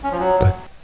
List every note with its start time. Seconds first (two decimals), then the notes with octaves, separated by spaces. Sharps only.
0.04 C#4
0.12 F3
0.20 F#3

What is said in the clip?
But